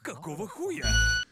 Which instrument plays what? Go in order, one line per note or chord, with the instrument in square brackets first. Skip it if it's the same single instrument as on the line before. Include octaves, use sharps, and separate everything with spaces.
[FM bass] A1 [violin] F#6